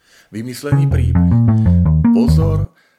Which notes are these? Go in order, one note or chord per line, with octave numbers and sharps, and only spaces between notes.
C#3
E1
F2
A#2
A2
F2
D#2
A#3
D#2
G1